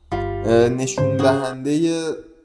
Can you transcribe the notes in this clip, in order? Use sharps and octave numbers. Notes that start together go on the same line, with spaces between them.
G1 G3 F4 F5
G#2 D3 C4 C5
C#3 F#4 G#4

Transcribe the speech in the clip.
نشون دهنده